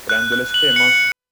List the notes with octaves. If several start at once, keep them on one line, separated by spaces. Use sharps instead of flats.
F#6
F#6
F#7
C#7